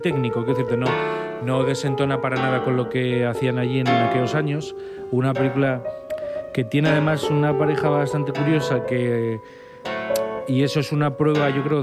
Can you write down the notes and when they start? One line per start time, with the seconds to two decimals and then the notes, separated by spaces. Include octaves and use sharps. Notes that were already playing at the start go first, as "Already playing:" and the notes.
Already playing: A#4
0.11 A4
0.29 A#4
0.48 B4
0.68 A#4
0.86 D#3 F#3 A3 D4 F4 A4
1.53 B4
1.61 A#4
1.86 G#4
2.11 A#4
2.35 F#3 A3 D4 G4 A4
2.60 A#4
2.85 A#4
3.10 A#4
3.35 A4
3.60 G#4
3.86 E3 A3 C#4 F4 G4
4.10 F#4
4.36 G4
4.61 G4
4.97 G4
5.35 A#2 G3 B3 C#5
5.61 D5
5.85 D#5
6.10 D#5
6.22 D5
6.35 D#5
6.85 G#2 E3 G#3 C#4 D5
7.23 A4
7.51 G4
7.60 G#4
7.85 B4
8.10 B4
8.35 E2 C#3 A3
8.60 B4
8.84 C5
9.85 A2 F#3 A3 C5
10.10 C#5
10.34 C5
10.60 B4
10.97 A#4
11.35 A2 F3 G#3 A#4